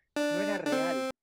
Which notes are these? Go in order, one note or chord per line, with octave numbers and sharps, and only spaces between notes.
D4
D4
C4